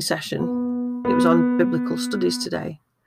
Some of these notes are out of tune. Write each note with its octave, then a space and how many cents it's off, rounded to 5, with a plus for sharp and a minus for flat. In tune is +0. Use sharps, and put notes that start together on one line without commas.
B3 -10
B3 +0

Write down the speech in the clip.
session, it was on biblical studies today,